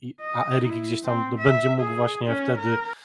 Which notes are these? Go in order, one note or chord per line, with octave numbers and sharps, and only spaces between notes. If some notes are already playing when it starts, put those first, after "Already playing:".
D#5
E4
C4
E5
G#4
C#4
A#4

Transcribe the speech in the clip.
a Erik gdzieś tam no, będzie mógł właśnie wtedy